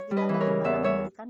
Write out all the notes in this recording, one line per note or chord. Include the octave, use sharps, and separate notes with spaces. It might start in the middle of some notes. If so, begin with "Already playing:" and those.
Already playing: C#5
G3
B4 D#5
E3 B4
A#4 C#5
C#3
E2 E5
G3 C#5 E5